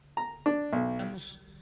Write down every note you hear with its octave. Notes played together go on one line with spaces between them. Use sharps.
A#5
D4
B1